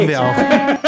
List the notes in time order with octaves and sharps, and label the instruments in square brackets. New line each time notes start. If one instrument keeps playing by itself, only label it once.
[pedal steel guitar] C#4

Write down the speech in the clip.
lieben wir auch.